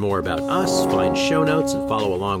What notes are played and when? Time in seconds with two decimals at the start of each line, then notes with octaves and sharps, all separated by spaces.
0.15 C#4
0.57 D#2 C#3 F#3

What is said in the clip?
more about us, find show notes, and follow along